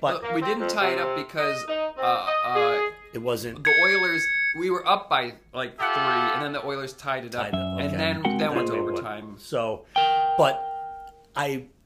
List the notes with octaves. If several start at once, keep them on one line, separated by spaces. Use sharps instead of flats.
A#3
C4
F2
C3
D#5
D#4
C4
D#5
G#4
G#6 C#7
F4 G4 A4 E5 F#5
F#2 E5
G#3 C4 F#4 A#4 F#5 G5
F4 G#4 C5 D#5
A#4 G5